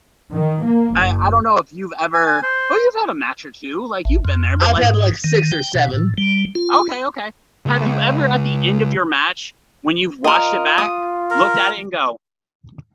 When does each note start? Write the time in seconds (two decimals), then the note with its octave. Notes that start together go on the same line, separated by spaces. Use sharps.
0.33 D#3
0.64 A#3
0.96 F#1
2.14 G#5
2.26 G#5
2.43 C5
4.05 A1
4.25 F2
4.82 G#2
5.24 D#3
5.52 G5
5.75 B2
5.94 A2
6.18 G3
6.55 F4
7.66 C#2
10.24 F4 A#4 D#5
10.78 D#6
11.31 A#4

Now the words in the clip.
I I don't know if you've ever oh you've had a match or two like you've been there but I've like had like six or seven. okay okay have you ever at the end of your match when you've watched it back looked at it and go